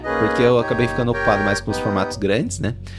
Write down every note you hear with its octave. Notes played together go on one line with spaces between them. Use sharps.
A#3 C#4 G#4 B4 D#5
D#4 G4 C#5
G4 A#4 C#5 G5
B3 D#4 G4